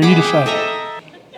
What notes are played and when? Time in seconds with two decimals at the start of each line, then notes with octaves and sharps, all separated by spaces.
0.02 G#4 F#5 B5 D6
0.24 G5
0.46 A4 D#5 E5 A#5